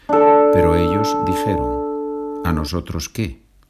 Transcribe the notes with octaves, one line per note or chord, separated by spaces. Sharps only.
D4 A4